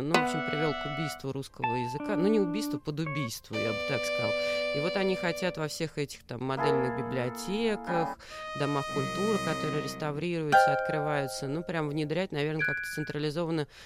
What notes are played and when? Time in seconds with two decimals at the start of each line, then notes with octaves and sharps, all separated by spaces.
0.14 B3 D5 E5 F#5
1.64 A5
2.00 D4
3.06 C#5
3.53 B3 D5
6.57 A#3 E4 G#4 A4
7.87 C#3 G3
8.32 D#5
8.87 C2 F#3
10.52 C5 D#5 G5 F6
12.59 F#6 G#6 D7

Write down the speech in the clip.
ну, в общем, привел к убийству русского языка. Ну, не убийству, под убийству, я бы так сказал. И вот они хотят во всех этих там модельных библиотеках, домах культуры, которые реставрируются, открываются, ну, прям внедрять, наверное, как-то централизованно,